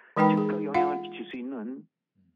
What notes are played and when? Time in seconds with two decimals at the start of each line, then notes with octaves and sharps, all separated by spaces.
0.16 E3 G#3 D#4 B4 G5 B5
0.37 G#4
0.74 F4 F5 F#5